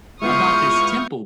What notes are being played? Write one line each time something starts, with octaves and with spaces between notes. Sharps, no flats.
G#3 B3 E4 F4 C#6 D#6 F6 G6